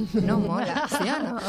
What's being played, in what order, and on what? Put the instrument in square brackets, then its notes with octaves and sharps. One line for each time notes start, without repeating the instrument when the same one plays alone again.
[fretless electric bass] C#3 F3 G#3